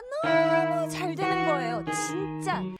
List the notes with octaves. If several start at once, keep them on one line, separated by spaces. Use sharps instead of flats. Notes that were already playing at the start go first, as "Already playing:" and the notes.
D#3 E4
E3 F#4
D#3 G#4
D#3
D#3
F#3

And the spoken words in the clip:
너무 잘 되는 거예요. 진짜